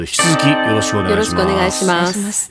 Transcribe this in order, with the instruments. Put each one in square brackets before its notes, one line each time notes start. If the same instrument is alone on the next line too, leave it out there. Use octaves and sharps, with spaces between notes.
[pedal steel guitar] C4 D#4 A4 D5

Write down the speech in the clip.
引き続きよろしくお願いします。よろしくお願いします。